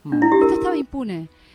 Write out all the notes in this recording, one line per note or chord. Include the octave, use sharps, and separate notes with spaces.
D4
E4
G4
A#4